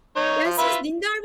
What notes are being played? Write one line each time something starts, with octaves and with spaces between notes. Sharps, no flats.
D#4 C#5
F3
F4 B4 E5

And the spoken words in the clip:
yani siz dindar